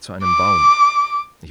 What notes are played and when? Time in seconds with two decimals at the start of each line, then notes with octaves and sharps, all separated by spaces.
0.23 D6